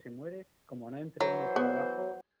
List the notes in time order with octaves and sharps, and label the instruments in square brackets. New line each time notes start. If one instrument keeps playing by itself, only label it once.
[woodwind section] E3 C5 [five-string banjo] F#3
[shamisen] B3